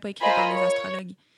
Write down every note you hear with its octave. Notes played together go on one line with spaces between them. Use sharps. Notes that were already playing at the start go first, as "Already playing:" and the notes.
F4 A#4 C5 D#5 G#5 B5
C#5